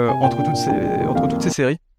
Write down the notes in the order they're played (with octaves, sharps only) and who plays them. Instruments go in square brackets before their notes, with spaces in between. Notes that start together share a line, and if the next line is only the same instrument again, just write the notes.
[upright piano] C3 G#5
A#2 G5
D4
A#2
D4 G5
G#3
D#2
F2 F5
A#3